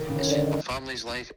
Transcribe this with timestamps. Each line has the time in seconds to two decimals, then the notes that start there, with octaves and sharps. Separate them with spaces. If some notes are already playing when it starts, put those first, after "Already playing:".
Already playing: D#3
0.09 C#3
0.19 C#5
0.27 D3 D5
0.46 D#5